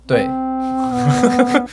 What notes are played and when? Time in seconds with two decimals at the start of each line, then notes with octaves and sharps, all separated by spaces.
0.08 C4
0.92 B3